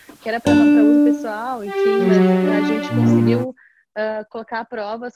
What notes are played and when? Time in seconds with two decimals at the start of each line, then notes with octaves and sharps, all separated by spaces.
0.46 D4
1.65 G4
1.98 F#3
2.40 D4
2.89 A#2